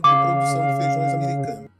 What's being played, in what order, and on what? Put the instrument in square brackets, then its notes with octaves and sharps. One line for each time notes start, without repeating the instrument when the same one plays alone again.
[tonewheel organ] C#3 [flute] F5 [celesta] D6